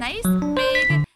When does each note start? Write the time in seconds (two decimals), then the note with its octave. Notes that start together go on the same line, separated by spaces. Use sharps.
0.25 F#3
0.42 D4
0.57 C5
0.75 B6
0.90 D3